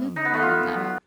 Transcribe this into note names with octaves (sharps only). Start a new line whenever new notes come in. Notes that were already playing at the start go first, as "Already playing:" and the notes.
D#4
B3
A3
F4